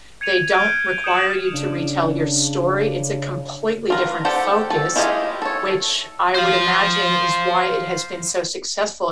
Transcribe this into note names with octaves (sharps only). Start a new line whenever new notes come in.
G#6 C#7 D#7 F7
F6 G6 G#6 D7 F7
D#6 F#6 G6 C#7 E7 F#7
C#3 D4
F4 A#4 B4
G4 A4 C5 D5 F#5
A4
E4 F4 G4 G#4 D#5
A4 C#5
C5 F5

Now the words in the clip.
They don't require you to retell your story. It's a completely different focus, which I would imagine is why it has been so successful.